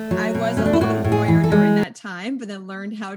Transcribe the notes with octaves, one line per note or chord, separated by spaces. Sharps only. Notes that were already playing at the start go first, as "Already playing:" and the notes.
Already playing: A3
F#3
B2
A3 C#4
D4
E4
A2 F#4
A2
G#4
E3
A4
G#3